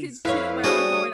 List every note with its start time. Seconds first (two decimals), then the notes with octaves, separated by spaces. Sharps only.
0.25 F2 E4 B4 C#5 F5
0.64 G3 D4 F#4 G#4 C5 C#5 D#6